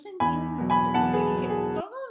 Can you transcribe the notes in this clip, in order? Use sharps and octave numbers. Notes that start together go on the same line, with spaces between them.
E2 G#5 B5
B2 F#3
G#5 B5
E2 F#5 A5
G#4 B4
B2 F#3
G#4